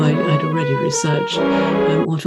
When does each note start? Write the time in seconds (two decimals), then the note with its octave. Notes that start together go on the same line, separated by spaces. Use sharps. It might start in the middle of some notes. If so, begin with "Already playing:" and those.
Already playing: E3 G#3 B3
0.13 C#5
0.54 B4
0.94 A#4
1.34 E3 G3 C#4 A#4
1.75 G#4